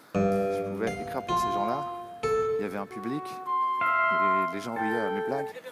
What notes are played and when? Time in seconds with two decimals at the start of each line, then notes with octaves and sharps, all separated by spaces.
0.15 G2
0.87 F5
1.29 F4
2.23 A4
2.91 F#4
3.46 C6
3.81 E5 F5
4.76 A4 G5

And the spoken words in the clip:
Je pouvais écrire pour ces gens-là, il y avait un public, les, gens riaient à mes blagues,